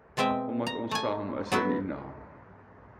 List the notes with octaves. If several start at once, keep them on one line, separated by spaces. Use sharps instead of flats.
B2 G#3 C4 E5 G5
A#5
A3 G#5
F#3 B3 E4 F#4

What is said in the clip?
omdat ons saam is in u naam.